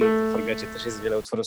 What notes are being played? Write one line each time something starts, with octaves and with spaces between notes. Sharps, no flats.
A3